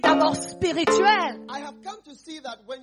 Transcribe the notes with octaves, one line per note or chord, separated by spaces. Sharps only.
F3 C#4 D#5
A3 D4 C5